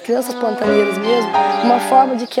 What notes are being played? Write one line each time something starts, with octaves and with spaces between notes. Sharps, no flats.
B3
G#3 C#4 E5 D6
F3 G4 A5 C6
G3 D4 G#4 F5 G5 G#5 A#5